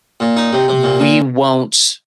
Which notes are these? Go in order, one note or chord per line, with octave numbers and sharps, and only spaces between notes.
A#2
D#4
C3
C3
A#2
A#2